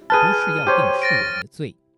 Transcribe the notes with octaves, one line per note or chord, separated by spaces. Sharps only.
G#4 B4 A5 F6 D#7
G4 C5 C#5
A6 A#6 D7